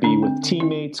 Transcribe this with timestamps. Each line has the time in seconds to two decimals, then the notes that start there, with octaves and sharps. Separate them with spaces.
0.04 D3 D4
0.22 C4
0.42 D3
0.60 C4 E4